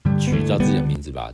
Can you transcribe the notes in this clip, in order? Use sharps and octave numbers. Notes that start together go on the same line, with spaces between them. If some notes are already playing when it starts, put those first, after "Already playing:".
G2 D3 G3
B3
D3 E3 A3
D3 G3 B3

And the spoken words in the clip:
取叫自己的名字吧？